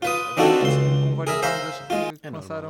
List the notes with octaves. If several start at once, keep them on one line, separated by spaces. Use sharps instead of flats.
F4 B4 D#6
D#3 C4 D4 F4 F#4 A4
C#2 C6
G#4 A#4 E5
C5 E5 F5 A#5
G#3 F4